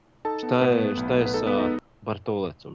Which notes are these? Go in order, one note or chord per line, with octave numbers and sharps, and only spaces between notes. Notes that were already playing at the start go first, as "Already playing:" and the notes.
D#4 A4 A5
B3
A2 B3 B4
A3
B1
A3
B4
D#4 A4
B3 B4
G#3
D#4 D#5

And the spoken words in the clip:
Šta je, šta je sa Bartolecom?